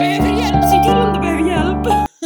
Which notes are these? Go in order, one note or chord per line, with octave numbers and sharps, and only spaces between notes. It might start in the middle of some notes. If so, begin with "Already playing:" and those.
Already playing: D3 F5
D2
D2 G5
F5
G5
G3
D3
D2
G#5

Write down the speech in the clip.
behöver hjälp, säg till om du behöver hjälp!